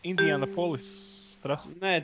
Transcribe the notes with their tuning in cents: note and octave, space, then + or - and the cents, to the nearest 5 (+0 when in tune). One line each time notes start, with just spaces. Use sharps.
G3 +15 G4 +0